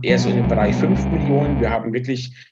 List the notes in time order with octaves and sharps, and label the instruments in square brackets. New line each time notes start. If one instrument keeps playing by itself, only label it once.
[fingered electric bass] F#3
B2
G3
C#2 F#3
G3
B2
G3
C#2
C#3
C#2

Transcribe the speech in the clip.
eher so in dem Bereich fünf Millionen. Wir haben wirklich